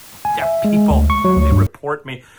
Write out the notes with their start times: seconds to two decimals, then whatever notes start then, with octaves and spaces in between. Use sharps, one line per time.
0.25 G#5
0.42 E5
0.65 G#3
0.90 D2
1.10 C#6
1.25 F#3
1.37 D2
1.52 G2